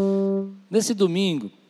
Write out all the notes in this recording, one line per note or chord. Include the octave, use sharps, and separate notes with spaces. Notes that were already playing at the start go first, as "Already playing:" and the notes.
Already playing: G3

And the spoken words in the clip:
Nesse domingo,